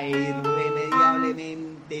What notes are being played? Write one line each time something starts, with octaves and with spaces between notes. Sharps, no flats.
C#4
A4
C4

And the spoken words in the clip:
e irremediablemente